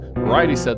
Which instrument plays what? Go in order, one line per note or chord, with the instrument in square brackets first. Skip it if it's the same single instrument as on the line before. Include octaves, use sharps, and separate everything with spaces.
[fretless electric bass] B2 [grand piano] F3
[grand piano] G3
[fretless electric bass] B2 [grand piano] F3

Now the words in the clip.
Variety said